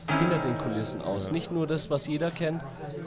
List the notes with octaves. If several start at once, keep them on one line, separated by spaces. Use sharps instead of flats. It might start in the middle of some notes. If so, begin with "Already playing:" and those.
G#2 D#3 C4 C#4 D#4 E4